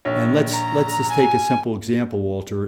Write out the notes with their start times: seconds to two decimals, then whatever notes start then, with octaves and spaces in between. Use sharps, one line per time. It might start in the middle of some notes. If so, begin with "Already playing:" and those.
0.05 A#1 C#5
0.53 A#5
1.09 G#5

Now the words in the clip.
And let's let's just take a simple example, Walter.